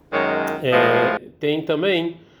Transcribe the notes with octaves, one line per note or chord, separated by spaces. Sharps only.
F#2 D#3 G#3 C#5
A2 F3 G#3 D#5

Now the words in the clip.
é, tem também